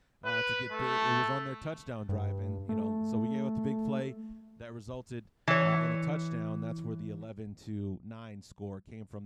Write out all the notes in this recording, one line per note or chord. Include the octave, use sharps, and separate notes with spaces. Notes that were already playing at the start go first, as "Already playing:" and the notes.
B4
A3
G2
A3
E3 C#5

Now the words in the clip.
uh, to get big it was on their touchdown drive. And you know so we gave up the big play that resulted in a touchdown. That's where the 11 to 9 score came from.